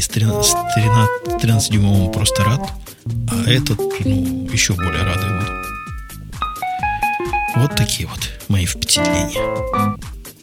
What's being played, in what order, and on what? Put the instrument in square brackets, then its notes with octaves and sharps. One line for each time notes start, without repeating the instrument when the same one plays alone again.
[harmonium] G#3
F4
F5
B4
F4
C#3
E2
A2
C5
G3
[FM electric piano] A#2
A#3
D3
G4
C4
[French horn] F#2 [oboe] D#6 [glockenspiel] E6 A6 C#7
[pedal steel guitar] D#6
F#5
G#5
G#5
F4
G#5
E4
G#3
[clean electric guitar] F2 E4 [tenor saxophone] D4
[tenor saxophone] A2 [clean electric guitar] C5
[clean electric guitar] F2 G#2 [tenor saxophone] B3 [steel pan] D6